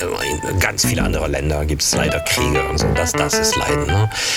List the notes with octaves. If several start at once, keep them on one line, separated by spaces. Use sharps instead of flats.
A5
B1
G1
A#1
E5
E5
B2
G4
G#1
B3
D3
A3
B4
D3
G5